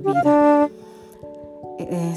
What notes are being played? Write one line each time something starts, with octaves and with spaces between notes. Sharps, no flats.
G4
F5
D4